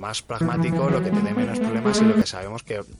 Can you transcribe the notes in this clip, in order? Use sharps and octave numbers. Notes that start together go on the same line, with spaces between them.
E3
E3
E3
F#3
G#3
B3
A3
G#3
A3